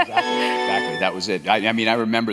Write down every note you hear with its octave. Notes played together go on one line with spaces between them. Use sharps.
B3 D4 F#4 A4 G#6
A6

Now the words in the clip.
exactly. exactly. That was it. I, I mean, I remember